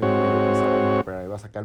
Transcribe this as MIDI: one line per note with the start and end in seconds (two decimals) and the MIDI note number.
0.02 1.01 44
0.02 1.01 60
0.02 1.01 66
0.02 1.01 73